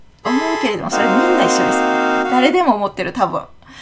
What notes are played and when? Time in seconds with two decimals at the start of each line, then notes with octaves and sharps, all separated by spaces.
0.25 G#4 A4 B5 C6
0.92 A#3 C4 D#4 F#4 C5 F5
2.24 F#4 F5